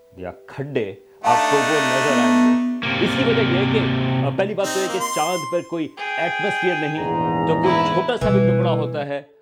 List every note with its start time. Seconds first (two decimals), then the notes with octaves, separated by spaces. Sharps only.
1.24 A3 D4 D#4 F5 A5
2.10 B3
2.83 C3 A#3
4.63 C4 D#4
4.88 A#3
5.01 C6
5.97 G#4 G5
6.98 A#1 E2 G#2 A#5
7.63 E4 B4
8.21 B2 E3 G3